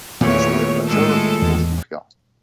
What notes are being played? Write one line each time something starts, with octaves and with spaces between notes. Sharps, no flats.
E2 A#2 D#3 A3 C#5
A2 G#3 A4
E2